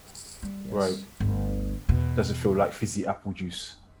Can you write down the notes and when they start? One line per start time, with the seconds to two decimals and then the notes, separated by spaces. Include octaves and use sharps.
0.43 G3
1.20 G1 D2
1.89 E2 B2